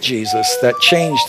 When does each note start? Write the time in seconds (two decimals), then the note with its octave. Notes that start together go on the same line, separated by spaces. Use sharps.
0.24 F#5
0.48 B4
0.71 D6
0.87 F5
0.99 D5
1.11 A#5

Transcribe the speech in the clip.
Jesus that changed